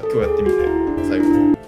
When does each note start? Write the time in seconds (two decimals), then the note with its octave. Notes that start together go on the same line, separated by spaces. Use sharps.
0.03 A4
0.24 G#4
0.46 F#4
0.67 E4
0.87 D4
1.09 D4
1.20 E4
1.31 D4